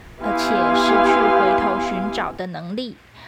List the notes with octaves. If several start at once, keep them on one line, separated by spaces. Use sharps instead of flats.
B3 E4 G4 F5 G#5 C6